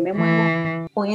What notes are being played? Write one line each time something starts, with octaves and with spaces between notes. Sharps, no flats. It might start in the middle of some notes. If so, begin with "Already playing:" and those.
E3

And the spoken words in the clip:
me muevo hoy